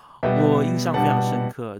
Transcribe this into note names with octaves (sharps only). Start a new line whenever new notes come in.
B2 G3 B3 E5 G5
B2 G3 B3 F#5 A5